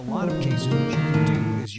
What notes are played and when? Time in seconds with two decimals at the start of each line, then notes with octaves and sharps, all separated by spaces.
0.08 A3
0.15 F#3
0.22 F3
0.30 D#3 D#4
0.41 C3
0.51 A#2 D#4
0.61 C3
0.71 C#3 A#3
0.93 D#3
1.14 A2
1.35 A2